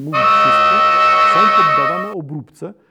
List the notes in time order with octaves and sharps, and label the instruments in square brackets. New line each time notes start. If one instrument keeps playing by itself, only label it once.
[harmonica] D#5 C#6 E6